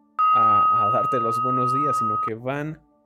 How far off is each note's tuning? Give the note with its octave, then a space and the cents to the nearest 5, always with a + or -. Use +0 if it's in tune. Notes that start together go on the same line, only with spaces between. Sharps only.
D#6 +20